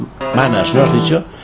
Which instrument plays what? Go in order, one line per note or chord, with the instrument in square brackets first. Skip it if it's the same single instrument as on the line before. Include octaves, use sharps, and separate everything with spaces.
[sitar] C3
D3
E3
[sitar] D3 [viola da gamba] E3 G3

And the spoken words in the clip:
manas, ¿no has dicho?